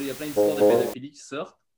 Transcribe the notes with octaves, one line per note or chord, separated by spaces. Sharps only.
G#2
G#2
A#2